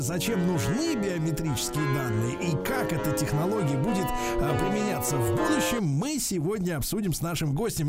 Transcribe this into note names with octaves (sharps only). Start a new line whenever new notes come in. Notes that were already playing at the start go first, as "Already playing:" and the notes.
Already playing: F#2
C#3
C#3
G#2 C#3
G#2
F2 B2
G#3
F3
F#2
G#2 C#3
G#2 C#3
G#2 B2
A#3
B3
A#2
C#3 B3
B2 B3
A#2 F#3
G#2 F3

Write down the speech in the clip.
Зачем нужны биометрические данные? И как эта технология будет а, применяться в будущем, мы сегодня обсудим с нашим гостем.